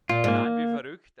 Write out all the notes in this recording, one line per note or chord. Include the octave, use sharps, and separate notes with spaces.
A#2 F4
G#2 A#3